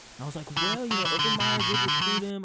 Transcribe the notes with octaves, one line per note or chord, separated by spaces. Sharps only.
E3
F#3
E3
D3
B2
A2
B2
D3
F#3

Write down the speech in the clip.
And I was like, well, you know, Urban Meyer did recruit him.